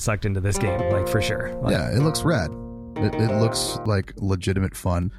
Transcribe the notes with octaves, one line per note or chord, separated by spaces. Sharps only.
G3
F3
F3
A#2
A#2
D#3
D#3
C3
A#2
A#2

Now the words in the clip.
sucked into this game, like for sure." Like, yeah, it looks rad. It, it looks like legitimate fun.